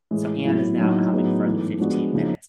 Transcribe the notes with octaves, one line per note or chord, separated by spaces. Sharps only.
A2 E3 G#3
A2 F#3 B3 E4
A2 F#3 A#3 D#4 F#4
A2 F#3 B3 D#4 G#4
G#2 E3 A3
F3 G#3 B3 D4 F#4
C#3 F3 A#3 D#4